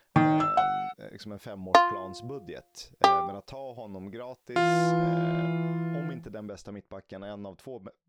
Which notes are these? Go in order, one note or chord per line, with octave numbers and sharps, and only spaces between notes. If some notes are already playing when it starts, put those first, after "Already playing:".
D#3
E6
F#5
F4
G4
E3 F4